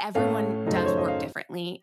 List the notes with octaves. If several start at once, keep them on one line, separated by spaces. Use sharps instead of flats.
A2 A3 C#4 F5
F#2 C#3 A3 D#4
C5
C#5
D#5
F5